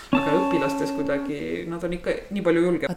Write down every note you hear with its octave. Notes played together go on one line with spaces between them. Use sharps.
C#4 A5